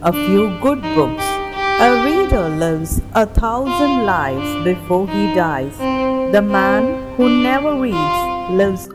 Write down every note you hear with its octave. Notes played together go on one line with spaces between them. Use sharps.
D4
D#4
G4
G4
F4
D4
D#4
C4
C4
D4
F4